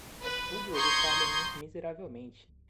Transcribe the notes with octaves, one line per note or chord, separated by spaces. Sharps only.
B4
A#5 C6 C#6 D#6 G6 G#6